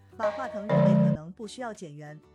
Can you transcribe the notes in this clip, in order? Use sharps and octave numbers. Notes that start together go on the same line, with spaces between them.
D#5
D3 F3 G#3 D5